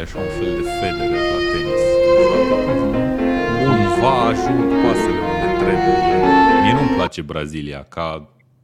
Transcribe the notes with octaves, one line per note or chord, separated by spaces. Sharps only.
D#3 C#5
F3
F3
F3 F5
F3
F3
F3 D#5
F3
F3
D#3 C5
F3
F3
F#3 A#3
A3 C4
C4 D#4
C#4 F4
C4 D#4
A3 C4 F4
D#3
D#3
F3
D#3 F#3
A3 C4
F#4
C#4 F4
A#3 C#4
A#3 C#4 D#4
F#3 A#3
F3 A3
F3
D#3 F4
F3
F#3
F3
D#3 F#3
F3 F#4
D#3 F#3
F3
D#3 F#3
A#3 C#4 A4
A#3
A3 C4
C#4 A#4
C4
A#3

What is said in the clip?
așa un fel de Federer la tenis când joacă brazilienii. Bun. Cumva ajung pasele unde trebuie. E... Mie nu-mi place Brazilia ca